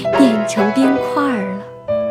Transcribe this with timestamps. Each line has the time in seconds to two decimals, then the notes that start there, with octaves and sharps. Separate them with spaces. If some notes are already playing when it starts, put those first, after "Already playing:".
0.13 G3 F4 G#4 C#5 E5 A#5
0.57 B4 C#5 E5 F#5 G#5
0.82 B3 D#4 G4 B4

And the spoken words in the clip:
变成冰块了。